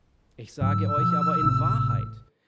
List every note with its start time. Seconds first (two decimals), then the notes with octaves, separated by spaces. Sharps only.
0.61 G#2 D3 F#3 E6
0.98 B2 F3
1.42 A1 A2 C3